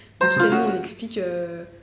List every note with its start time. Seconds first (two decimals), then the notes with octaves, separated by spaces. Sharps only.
0.21 F#3 C5
0.36 C#3 F4
0.52 C#4 F#4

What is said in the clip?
En tout cas, nous, on explique euh,